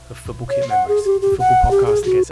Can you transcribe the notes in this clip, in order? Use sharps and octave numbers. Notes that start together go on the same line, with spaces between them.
C#5
F#5
G#4
G4
G4
F#5
G4
G#4
F#4